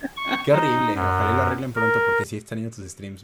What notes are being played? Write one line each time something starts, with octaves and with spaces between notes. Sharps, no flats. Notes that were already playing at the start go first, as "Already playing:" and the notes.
C#6
D#4
F#2
A#4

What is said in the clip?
Qué horrible. Ojalá y lo arreglen pronto porque sí extraño tus streams.